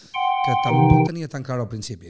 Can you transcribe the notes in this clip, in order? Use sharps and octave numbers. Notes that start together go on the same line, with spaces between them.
F#5 G5 C6
C3 D#3 E3 D#4 G5